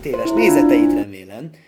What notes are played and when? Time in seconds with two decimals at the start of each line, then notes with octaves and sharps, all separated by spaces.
0.14 C5
0.25 E4
0.37 F4
0.49 D4